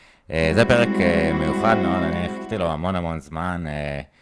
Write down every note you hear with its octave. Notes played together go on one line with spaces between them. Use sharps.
G3 G#3 C4 E4 F#4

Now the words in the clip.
Uh, זה פרק uh, מיוחד מאוד, אני חיכיתי לו המון המון זמן.